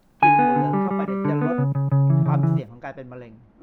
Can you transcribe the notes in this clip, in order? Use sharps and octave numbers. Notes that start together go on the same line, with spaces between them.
D3 G#5
B3
D3
G3
G3
G3
D3
B3
C#3
C#3
C#3
E3
C#3
E3